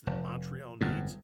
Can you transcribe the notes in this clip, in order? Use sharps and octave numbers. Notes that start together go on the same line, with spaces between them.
F1
G1 F2 G#2